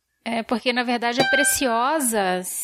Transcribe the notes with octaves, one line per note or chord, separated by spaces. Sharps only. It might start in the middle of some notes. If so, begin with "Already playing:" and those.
G5